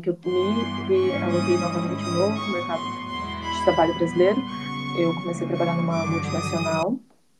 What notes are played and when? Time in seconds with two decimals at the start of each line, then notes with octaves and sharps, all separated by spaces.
0.24 G2 E3 G3 B3 C6
0.94 G#2 E3 G3 A#3 C#4 C#6
1.30 D#6
1.65 G#2 D#3 G#3 C#4 E4
2.01 D#6
2.36 A2 F#3 B3 C#6
2.72 C6
3.07 E2 B2 G#3 B3 E4 C6
3.42 B5
3.77 A#2 G3 B3
4.12 C6
4.48 C#3 F#3 B3 C#6
5.19 C#3 E3 G3 A#3
5.54 C#6
5.90 G2 D3 F#3 D6
6.25 D#6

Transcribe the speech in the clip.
que eu me realoquei novamente no mercado de trabalho brasileiro. Eu comecei a trabalhar numa multinacional,